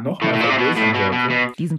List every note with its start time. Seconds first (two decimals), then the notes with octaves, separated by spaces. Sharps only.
0.22 A2
0.33 A2
0.40 A#2
0.50 C3
0.58 B2
0.77 A2
0.94 B2
1.12 B2
1.30 B2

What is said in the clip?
nochmal vergrößern sollte. Diesem